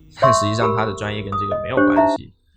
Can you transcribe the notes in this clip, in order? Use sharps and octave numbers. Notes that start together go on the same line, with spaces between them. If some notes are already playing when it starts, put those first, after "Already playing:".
C#5 E5 C6 C#6 E6
G4 A#4 B5 E6
D#6
D#5
D4 G4 C5 C#5
D#4 E5 A#5